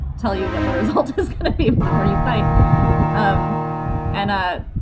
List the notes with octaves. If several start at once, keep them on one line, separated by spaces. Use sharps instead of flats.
G#2 C4 D#4 E4
A#2 D#3